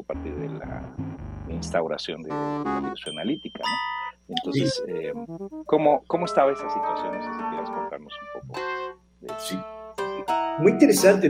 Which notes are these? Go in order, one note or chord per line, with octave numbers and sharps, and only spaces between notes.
D#2 C#4
D#3 C#4
D1 B1 C3
G2 D#3 C4 C#4
G1 D2
D#2 E3 F3 G#3
D3 D4 D5
C#2 F#4 G#4
F#4
G7
A#5 B5 D#6 A6 B6 F#7
F#5
C#4
C5
B4
A#4
B4
A#3
E3
G3
D#4
D5
B4
G#3
E5
D6
D3
D#4
A#2
D5
F#4
A3
G3
A#3
D5
F#4 C5 A5
A3 A4
G3 C5 G5
E4 D#5 F#5 A#5
D3 D#3 C4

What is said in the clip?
a partir de la instauración de la filosofía analítica, ¿no? Entonces, eh, ¿cómo, estaba esa situación? No sé si quieras contarnos un poco de eso. Sí. Muy interesante.